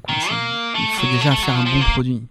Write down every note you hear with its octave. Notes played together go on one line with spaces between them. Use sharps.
D#3
A#3
A3
F#3
A3
A3
F#3
F3
F3
A#3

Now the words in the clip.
Quoi. C'est, il faut déjà faire un bon produit.